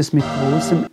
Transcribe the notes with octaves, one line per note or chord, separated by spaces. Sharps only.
F#2 A#2 D#3 G4 E5 F5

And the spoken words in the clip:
es mit großem